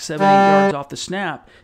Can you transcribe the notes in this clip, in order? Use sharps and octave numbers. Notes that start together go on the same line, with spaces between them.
G3